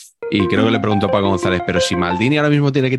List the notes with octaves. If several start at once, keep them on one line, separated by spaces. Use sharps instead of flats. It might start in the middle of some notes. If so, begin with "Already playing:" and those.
A#4
F4
C4
F5
G5
C5
F4
F4
F5
C5
F4
A5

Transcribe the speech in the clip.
Y creo que le preguntó a Paco González, pero si Maldini ahora mismo tiene que